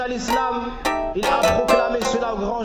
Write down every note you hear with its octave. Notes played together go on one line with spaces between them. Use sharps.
A#4 A#5 B5
A3 D#4 G4 E5
F3 G3 A#3 C#4
G4 A4 B4 E5
G4 C5 D5 E5
F#3 C4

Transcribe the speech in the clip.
à l'islam, il a proclamé cela au grand